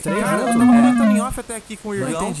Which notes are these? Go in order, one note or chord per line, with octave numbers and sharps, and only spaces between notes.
G3
G#3
G3
G#3
A#3
B3
A#3
B3
A#3
A3
G#3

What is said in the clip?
três Cara, juntos? eu tava É. comentando em off até aqui com o entendi.